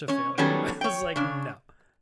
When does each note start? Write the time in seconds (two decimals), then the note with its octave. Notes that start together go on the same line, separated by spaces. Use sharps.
0.08 C#4 C#5
0.38 D#3 F#3 G3 B3 C#4 A4
0.81 C#5 G5
1.16 C#3 D4 C#5